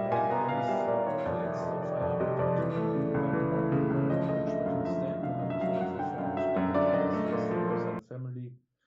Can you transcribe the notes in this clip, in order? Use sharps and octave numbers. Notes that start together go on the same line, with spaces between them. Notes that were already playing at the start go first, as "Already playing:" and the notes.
Already playing: A#2 G3 D#5 E5
A#2 G#5
B3 A#5
A#2 F5
G3 E5
A#2 D5
D#3 C#5
F2 D5
C3 E5
F2 D#5
D#3 D5
F2 D5
C3 D#5
F2 D5
E3
A3
C#3
C#2
E3
A3
C#3
C#2
F3 D#5
A3 D#5
D3 E5
F#2 F5
F3 E5
A3
D3 F5
F#2 D#5
E5
F#3 F5
F#2 F#5
D3 G5
F#2 F5
F#3 E5
F#2 E5
D3 D5
F#2 D#5
A3
A#2
F3
A#2